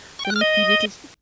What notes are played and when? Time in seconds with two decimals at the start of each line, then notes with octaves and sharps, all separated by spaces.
0.19 C#6
0.25 G5
0.30 F#6
0.36 F6
0.41 D#5